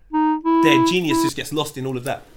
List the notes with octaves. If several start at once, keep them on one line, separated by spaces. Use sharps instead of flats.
D#4
E4
E4